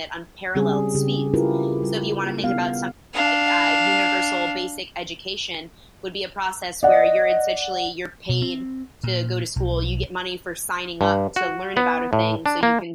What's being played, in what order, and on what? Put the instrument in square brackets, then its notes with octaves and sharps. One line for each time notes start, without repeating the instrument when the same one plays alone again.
[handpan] C#3 G3 C4 C#4 G#4
C#3 G4
E4 F4 G4 G#4 A#4 B4
G3 F4
B3 F5
[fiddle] D4 F5
[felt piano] D5 F#5 [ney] D#5
[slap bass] B2
C4
A#2
B1
[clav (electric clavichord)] G2
F#4
B3
A2
D4
A#3